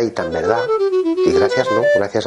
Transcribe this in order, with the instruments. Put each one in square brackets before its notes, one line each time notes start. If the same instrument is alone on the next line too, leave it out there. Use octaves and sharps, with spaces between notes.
[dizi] C5
B4
A4
B4
A4
G4
F#4
E4
F#4
G4
B4
C5
D5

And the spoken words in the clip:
y tan verdad. Y gracias, no, gracias